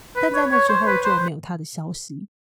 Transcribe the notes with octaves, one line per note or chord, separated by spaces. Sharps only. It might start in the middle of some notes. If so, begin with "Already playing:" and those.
B4
C#5
C#5
C5
B4
C5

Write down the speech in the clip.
但在那之后就没有他的消息。